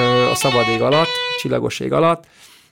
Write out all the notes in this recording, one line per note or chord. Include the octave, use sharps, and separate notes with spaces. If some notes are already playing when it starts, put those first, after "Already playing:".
Already playing: F#4
A4
F#4
B4
B4